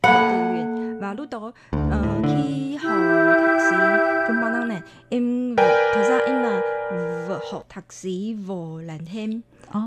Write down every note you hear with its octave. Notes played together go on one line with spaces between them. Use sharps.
A#3 A4 F#5 B5
D2
A2
D3
E4 G4 G6
A#4 B4 D5 G5 G#5